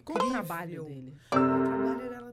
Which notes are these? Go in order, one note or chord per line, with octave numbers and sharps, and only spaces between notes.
B4 C5
F#2 C3 C4 G4 A4 C5 D5 E6